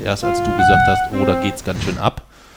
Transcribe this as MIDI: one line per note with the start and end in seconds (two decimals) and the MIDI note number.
0.23 0.57 65
0.59 1.03 78
1.13 1.53 60